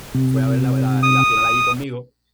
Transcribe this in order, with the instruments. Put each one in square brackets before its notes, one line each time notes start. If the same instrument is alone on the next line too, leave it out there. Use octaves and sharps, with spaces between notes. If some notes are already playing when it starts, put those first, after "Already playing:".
[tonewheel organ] C3
[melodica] D#6